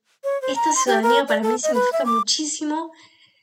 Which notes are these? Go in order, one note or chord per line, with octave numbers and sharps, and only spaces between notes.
C#5
C5
A#5
C6
G4
A#4
D5
A4
D#5
B4
E5
D6